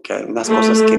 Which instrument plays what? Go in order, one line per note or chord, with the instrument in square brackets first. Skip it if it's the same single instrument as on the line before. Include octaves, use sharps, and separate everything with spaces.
[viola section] A3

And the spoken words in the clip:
que hay unas cosas que